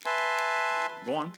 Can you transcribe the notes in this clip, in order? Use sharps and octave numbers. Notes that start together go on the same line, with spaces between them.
B4 E5 G#5 A5 C6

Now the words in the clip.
Go on.